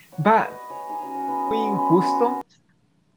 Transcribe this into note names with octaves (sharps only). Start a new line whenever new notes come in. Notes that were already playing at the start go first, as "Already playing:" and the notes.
C#5 F#5
C#5
B4 D#5
B4 D#5
G#4 C#5
D#4 G#4
C#4 F#4
C#4 F#4
B3 D#4
G#3 C#4
G#3 C#4
B3
G#3 C#4
G#4 C#5
F#4 B4
G#4 C#5
B3 D#4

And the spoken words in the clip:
va muy injusto.